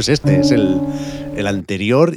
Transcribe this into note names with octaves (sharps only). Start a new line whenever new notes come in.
D3 C#4